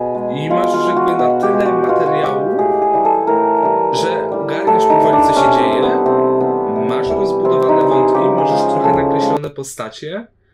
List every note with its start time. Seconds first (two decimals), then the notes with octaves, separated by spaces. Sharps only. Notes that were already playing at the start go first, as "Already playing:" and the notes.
Already playing: B2 G#4
0.15 G#3
0.50 B2 F4
0.74 F4
0.85 G#3
0.96 F#4
1.19 B2 F#4
1.43 G4
1.54 G#3
1.66 F#4
1.89 B2 F4
2.06 F#4
2.23 G#3 G4
2.59 A2 G#4
2.82 G#4
2.93 E3 G3
3.05 A4
3.27 A2 A#4
3.63 E3 G3
3.97 A2
4.32 E3 G3
4.67 A2 A4
4.90 D#4
5.02 E3 G3
5.13 D4
5.36 C3 C#4
5.59 C4
5.71 E3
5.76 G3
5.83 B3
6.06 C3 C4
6.40 E3 G3 B3
6.76 C3
7.10 E3 G3
7.44 C3 C4
7.69 D#4
7.79 G3
7.84 E3
7.91 G#4
8.15 C#3 G4
8.38 G#4
8.49 F3 G#3
8.84 C#3 A4
9.18 F3 G#3